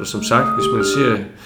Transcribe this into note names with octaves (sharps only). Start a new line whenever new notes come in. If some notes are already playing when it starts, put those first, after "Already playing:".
Already playing: F6
A3
A3 D#6
G4
D4 F6
D#6